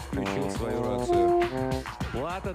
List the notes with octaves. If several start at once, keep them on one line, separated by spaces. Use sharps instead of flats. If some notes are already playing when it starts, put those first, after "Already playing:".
G2
B2
F4
C3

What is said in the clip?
включил свою рацию. «Плата